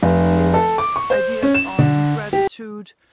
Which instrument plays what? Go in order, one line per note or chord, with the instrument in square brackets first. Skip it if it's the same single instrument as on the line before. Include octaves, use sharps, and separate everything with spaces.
[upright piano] F1
A4
D6
C#6
C5
C#4
E7
D3
G4